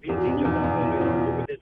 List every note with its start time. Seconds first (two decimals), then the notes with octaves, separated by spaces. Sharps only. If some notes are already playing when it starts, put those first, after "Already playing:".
0.08 E2 G4
0.18 F#4
0.27 B2 C4
0.36 D4
0.45 E2 D#4
0.64 E2
0.74 D#4
0.81 B2 E4
0.92 F4
1.00 E2 E4
1.09 F4
1.19 B2
1.28 G#4